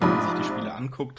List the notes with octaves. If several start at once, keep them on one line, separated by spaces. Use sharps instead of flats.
A#1 G#2 C3 F3 B5 D#6